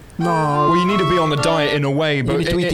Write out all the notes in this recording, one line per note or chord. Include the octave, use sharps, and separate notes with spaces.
A3 G5
F4
E5 C#6
D4 F5